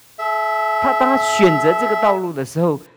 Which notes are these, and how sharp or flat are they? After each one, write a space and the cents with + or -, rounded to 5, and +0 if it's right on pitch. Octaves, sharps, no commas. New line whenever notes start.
A4 -45 E5 +0